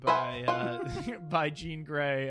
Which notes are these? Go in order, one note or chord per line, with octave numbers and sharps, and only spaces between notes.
B4 C5 E5 F#5 G#5
F4 F#5